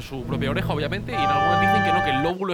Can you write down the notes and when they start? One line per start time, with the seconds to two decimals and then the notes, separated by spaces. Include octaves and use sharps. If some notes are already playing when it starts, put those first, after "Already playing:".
0.19 A#1 E3
1.14 G#2 E3 G3 D5 G5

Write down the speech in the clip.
su propia oreja, obviamente, y en algunas dicen que no, que el lóbulo